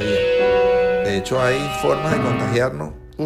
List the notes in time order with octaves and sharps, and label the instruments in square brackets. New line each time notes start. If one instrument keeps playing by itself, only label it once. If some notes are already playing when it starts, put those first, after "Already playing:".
[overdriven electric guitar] F#3 [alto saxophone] B4
[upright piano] G3 F#4
[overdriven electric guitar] G4 D5 [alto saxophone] D#5
[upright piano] C2 A3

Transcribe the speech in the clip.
día. De hecho, hay formas de contagiarnos,